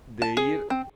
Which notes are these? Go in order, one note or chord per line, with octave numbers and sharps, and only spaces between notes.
A5
G#4
C4